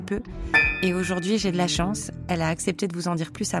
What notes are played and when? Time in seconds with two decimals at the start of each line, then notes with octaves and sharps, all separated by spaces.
0.54 A6 D7 D#7